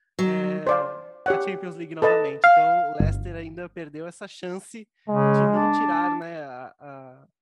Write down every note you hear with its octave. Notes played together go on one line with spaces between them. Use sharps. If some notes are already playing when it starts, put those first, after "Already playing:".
F#3
C5 D5 F5
G4 C#5 F#5
A4 B4 D#5 A5
F5
G1
C#3 G#3
D4